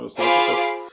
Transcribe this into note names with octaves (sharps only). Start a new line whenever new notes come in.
F4 G#4 C5 F5 B5 D6